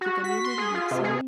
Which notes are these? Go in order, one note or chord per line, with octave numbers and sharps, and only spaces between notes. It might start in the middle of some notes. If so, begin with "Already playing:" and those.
F#4
B6
C6
G#4
F4
C3
G#4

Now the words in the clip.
que cambió de dirección,